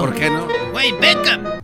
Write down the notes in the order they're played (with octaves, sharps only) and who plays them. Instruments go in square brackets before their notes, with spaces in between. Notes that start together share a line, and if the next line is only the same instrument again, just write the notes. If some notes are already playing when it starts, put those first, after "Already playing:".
Already playing: [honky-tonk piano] D3
F#3 A#3
[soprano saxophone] A#4
A#4
[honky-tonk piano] A#2 [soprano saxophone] B4
[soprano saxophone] B4
[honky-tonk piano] F3 G#3 B3 [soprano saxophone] D#5
[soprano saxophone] D5
[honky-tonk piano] F3 [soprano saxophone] D#5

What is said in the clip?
¿Por qué no? Güey, Beckham,